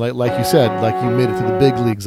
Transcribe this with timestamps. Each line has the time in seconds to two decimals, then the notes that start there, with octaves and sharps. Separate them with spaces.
0.25 F#3 C#4 F#4
0.65 F#3 C#4 F#4
1.03 F#3 C#4 F#4
1.43 F#3 C#4 F#4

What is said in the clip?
Like like you said, like you made it to the big leagues.